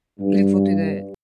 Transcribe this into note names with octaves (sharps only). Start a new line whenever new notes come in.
G2